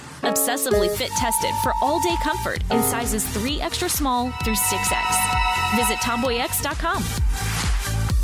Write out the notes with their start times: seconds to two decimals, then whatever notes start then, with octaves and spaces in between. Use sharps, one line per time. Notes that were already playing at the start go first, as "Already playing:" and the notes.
0.23 C#4 A4 D#5 G#5
0.71 G#4 D#5
1.11 A5 A#5
2.70 C3 G#4 A#4 F#5 A5
4.28 F#5 A#5 B5 E6